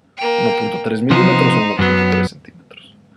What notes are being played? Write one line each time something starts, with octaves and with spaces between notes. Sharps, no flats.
A#3 G5
C3 F3 B3 D#4 C5
F#2 F#3 B3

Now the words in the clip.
1.3 milímetros o 1.3 centímetros.